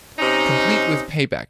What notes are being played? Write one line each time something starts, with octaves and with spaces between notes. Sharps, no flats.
C3 C#4 D#4